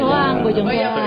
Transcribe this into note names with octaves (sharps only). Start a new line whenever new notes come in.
F2 D#3 F#3